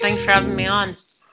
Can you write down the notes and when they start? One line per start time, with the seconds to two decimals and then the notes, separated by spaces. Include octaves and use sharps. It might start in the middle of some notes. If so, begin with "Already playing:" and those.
Already playing: A#4
0.09 E1
0.34 D2 C3
0.58 E1